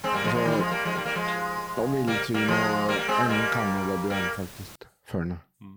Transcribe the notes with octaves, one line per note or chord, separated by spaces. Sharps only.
G#3 C4
G3 A#3
F3 G#3
F3 G#3
D#3 G3
F3 G#3
G3 A#3
F3 G#3
G3 A#3
G3 A#3
F3 G#3
G3 A#3
G3 A#3
F3 G#3
G3 A#3
A#3
G#3 C4
G3 A#3
G3 A#3